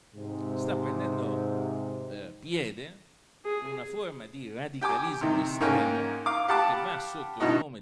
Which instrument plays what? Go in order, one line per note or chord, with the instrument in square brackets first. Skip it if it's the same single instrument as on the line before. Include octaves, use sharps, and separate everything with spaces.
[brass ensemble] G#2 C3
[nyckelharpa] G#4
[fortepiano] G4 G5 G#5 D6
C3 D#3
G#2 A#3 C#4 F5 G5 G#5
F5 D6
G4 F5 F#5 A5 B5 D6
G2 B2 E3 D#4 F#4